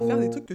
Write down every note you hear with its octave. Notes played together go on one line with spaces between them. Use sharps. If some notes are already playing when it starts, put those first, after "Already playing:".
Already playing: A#2